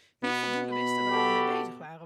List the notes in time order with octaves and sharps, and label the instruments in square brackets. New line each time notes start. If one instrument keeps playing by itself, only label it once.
[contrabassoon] B2 [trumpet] B3
[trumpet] B5
[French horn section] F#4 G4 A4